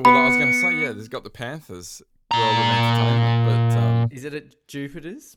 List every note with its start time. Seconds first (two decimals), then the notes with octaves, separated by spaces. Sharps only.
0.05 B3 B5 C#7
2.31 A#2 A#5